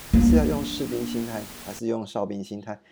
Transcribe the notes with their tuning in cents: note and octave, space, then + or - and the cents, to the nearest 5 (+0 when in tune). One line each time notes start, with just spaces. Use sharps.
A#3 +15 D4 +0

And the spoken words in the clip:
是要用士兵心态还是用哨兵心态？